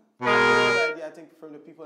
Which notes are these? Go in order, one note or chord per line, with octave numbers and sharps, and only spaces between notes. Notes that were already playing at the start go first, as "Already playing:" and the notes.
B2 G#3 A#4